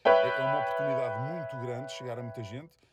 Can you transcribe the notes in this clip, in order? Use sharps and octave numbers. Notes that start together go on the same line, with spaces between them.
B4 C#5 E5 G5